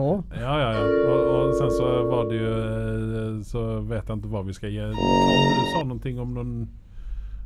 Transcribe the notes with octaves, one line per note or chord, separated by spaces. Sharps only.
C#4 F4 A4 A#4 D5 C#6
F#1 A#5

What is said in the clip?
òg. Ja, ja, ja. Og, og sen så var det jo Så vet jeg ikke hva vi skal gi. Carl, du sa noe om noen